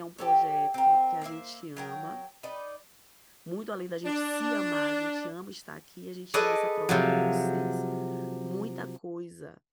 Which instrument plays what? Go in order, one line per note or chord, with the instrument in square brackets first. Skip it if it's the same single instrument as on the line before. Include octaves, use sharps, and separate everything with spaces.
[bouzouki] G4 A4 C#5
C4 A#4
A#3 C5 C#5 E5
F#3 A#4 G5
D#4 B4 D5
[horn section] D4
[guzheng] G#4 A4 B4 D5 D#5
C3 F3 F#3